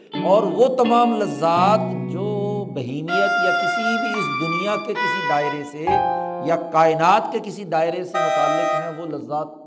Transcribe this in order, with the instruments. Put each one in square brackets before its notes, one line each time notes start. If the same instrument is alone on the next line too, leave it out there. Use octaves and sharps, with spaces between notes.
[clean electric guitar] E3 F#3 D4 A4
D4 G#4 C#5
C3 F#3 B3
[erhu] F5
D6
B4
[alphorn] F3 [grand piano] G5 G#5
[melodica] D#5 E5 G5 D#6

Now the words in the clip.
اور وہ تمام لذات جو بہیمیت یا کسی بھی اس دنیا کے کسی دائرے سے یا کائنات کے کسی دائرے سے متعلق ہیں، وہ لذات